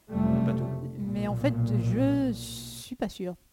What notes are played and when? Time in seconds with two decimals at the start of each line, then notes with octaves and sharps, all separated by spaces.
0.10 F#1 F2 C3 G3 A3
0.99 B1 A#2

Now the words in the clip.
Mais pas tout. mais en fait, je suis pas sûre.